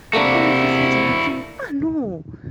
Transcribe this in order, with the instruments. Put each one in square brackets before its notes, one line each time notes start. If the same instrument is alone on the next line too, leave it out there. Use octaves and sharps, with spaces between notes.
[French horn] C3 [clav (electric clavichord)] A3 A#3 D4 [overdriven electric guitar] E4 F#4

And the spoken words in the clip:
all of a sudden akuti ah no.